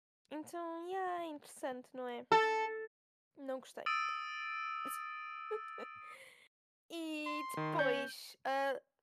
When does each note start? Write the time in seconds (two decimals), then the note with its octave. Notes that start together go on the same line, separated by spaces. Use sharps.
2.32 A4
3.86 D#6 E6 A6 D7 D#7
7.26 C6
7.57 D#3
7.79 C#4 G6